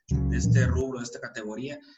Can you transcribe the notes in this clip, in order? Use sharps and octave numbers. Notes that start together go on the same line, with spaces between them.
C#2 C#3 F#3
A#2 E3 F#3 D4
E2